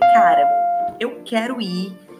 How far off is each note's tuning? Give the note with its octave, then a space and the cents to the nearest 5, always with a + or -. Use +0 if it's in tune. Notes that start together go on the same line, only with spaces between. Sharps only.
F5 +0